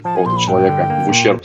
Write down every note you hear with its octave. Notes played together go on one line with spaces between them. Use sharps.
F3 A5
G#5
A#1 C6
B5
G2 G5
D3
A#3
A#2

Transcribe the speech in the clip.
какого-то человека в ущерб